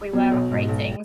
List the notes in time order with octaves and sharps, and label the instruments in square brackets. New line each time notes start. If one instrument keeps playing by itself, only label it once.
[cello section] B2 [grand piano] F#3
[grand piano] B1
[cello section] G#2 [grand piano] B2
[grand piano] B1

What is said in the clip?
we were operating.